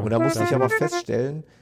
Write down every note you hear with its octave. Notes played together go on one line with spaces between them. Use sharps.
E4
F4
F4
G4
A4
F4
F4